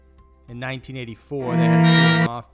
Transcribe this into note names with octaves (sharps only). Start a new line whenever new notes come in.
E3 A#3
G4 A#4